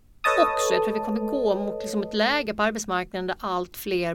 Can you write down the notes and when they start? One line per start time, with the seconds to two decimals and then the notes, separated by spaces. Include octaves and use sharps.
0.24 A4 B4 C#5 D#5 A5 D#6